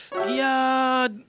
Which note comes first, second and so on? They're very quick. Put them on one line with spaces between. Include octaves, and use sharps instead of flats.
C#5 F#4 E5 G4